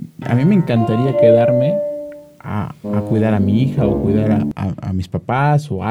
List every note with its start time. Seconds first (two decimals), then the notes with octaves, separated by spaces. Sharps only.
0.22 C3
0.76 F4
1.05 D4
2.84 G#2
3.32 G1
3.77 C#2
3.94 D2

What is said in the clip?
a mí me encantaría quedarme a, a cuidar a mi hija o cuidar a, a- a mis papás o a